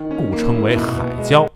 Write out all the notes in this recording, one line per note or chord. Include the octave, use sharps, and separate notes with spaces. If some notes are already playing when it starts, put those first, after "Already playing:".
Already playing: D#3
C#4
A#3
E4
B2
B3
G#3